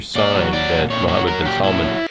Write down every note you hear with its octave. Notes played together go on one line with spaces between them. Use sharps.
A#2 D5
F#3
F#3 D5
A#2
A#2 C#5
F#3 C#5
F#3 A#4
A#2 G4
A#2 E4
F#3